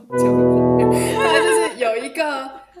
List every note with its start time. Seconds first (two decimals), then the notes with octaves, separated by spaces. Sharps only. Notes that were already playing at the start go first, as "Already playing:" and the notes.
0.11 E2 B2 B4
0.78 A4
1.12 A4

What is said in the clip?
讲很荒谬，但就是有一个